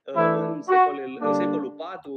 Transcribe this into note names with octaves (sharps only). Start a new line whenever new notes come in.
E3 A3 D4 E4
F#4
D3 G3 A#3 D4